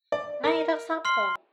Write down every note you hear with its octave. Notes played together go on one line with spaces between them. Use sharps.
D5
A#4
C6 F6 C7 G7